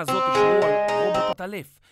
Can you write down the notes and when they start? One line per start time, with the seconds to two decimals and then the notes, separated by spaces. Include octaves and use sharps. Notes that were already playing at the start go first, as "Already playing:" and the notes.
0.08 C4
0.35 G#3
0.62 G#3
0.88 D#4
1.14 C4